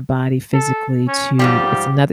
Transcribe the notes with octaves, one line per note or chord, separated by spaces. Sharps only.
A4
C#4
G#2 F3 G3 G4